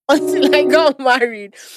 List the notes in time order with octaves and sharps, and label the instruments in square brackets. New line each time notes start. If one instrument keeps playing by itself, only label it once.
[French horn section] C#3 D4 D#4 F#4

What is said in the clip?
until I got married.